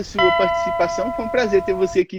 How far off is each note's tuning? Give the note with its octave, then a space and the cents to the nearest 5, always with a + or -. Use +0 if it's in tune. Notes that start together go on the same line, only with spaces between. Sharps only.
E5 +45 B5 +25